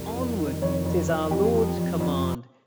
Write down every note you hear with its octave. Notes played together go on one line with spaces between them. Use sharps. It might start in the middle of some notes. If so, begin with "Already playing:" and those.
Already playing: C2 F2 A#4
F2
D#3
F2 C#5
F2
F2
F2 G4
F3
F2
F2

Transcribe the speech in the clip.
Onward, tis our Lord's command.